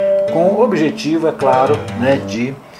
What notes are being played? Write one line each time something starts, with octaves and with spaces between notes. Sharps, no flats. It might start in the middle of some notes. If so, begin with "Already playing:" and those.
Already playing: G3
A3
G3
E3
A2
G2
G2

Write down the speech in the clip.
com o objetivo, é claro, né, de